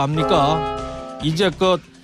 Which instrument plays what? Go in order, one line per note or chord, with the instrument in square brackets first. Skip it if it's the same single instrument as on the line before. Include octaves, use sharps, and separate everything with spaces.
[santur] C4 D5 E5 [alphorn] G#4